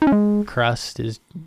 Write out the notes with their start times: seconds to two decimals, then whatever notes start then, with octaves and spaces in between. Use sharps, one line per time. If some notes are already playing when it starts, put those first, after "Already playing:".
0.02 D#4
0.07 C#4
0.12 G#3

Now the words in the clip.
crust is